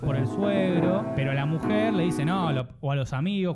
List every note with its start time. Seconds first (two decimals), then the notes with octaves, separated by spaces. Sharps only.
0.02 A2 C3
0.16 G#2 B2
0.29 G#2 B2
0.42 A2 C3
0.55 B2 D3
0.69 C3 E3
0.76 D3
0.82 A2 C3
1.62 G#2 B2
2.32 G#2
2.43 A2